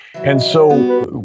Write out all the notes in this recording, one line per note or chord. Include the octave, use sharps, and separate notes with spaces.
E3 F#3
D#5
C#5
G3 B3 F#4
B4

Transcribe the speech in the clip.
And so,